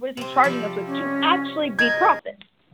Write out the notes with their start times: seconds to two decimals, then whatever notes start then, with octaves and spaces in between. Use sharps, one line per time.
0.17 C3 C4
0.44 F3 G3
0.87 C#4
1.79 G#4 A#4 D#5 G#6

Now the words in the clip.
What is He charging us with to actually be prophets?